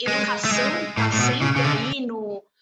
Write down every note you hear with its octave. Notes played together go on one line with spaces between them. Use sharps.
G#3
A3
G#3
A2
A2
B2
C#3
C#3
D3